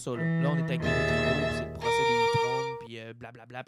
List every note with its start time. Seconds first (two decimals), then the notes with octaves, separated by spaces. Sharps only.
0.12 E3
0.79 D#2 A#2 G#4 E5 A6
1.80 A#4 D6